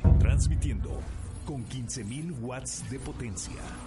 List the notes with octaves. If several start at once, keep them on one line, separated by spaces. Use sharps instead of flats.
G#1 C#2 F#2